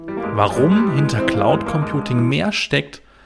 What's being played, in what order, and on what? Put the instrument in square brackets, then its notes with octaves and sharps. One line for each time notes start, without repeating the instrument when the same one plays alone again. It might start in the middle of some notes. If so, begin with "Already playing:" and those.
Already playing: [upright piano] E3
G3
A#3
G2 G#3
G3
G2 G#3
G#3
G3
E3
G#3
E3 C4
A#3
G2 G#3
A#3
G2 G#3
E3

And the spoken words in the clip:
warum hinter Cloud Computing mehr steckt,